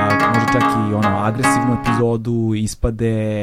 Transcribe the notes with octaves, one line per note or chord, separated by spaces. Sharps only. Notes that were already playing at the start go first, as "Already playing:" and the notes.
Already playing: C#3 D#4 G#4
C#4
A#2 G#3 A#3
C#4
C#4
C#3 G#3 A#3
A#2 G#3
C#3 G#3 C#4
C#3 F#3